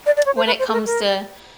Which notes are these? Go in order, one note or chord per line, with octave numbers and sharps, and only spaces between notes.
D5
D5
C#5
C5
B4
C5
A4
A#4
A#4